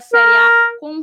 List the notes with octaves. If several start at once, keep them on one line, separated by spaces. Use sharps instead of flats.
A#4